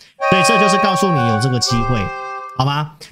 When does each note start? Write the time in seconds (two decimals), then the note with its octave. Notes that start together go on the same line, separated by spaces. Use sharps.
0.21 C#5 D#5 G5
1.15 F#5
1.67 G4 C5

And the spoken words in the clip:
所以这就是告诉你有这个机会，好吗？